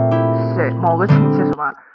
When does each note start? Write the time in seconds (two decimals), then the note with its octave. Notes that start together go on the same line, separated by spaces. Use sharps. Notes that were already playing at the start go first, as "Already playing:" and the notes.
Already playing: A#2 A3 C4
0.11 E4 G4
1.08 D3 G3 C4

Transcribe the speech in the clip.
谁某个亲戚什么